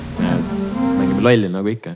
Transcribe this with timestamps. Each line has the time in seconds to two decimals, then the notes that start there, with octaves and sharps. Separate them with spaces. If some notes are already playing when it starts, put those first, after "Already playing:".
Already playing: F1 D#2 C#3
0.12 A3 B3
0.43 G3 A3
0.74 F1 F2 C3 A#3 C4